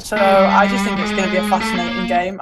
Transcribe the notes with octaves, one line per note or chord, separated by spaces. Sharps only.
A3
G#3
G3
G3
G#3
A3
A#3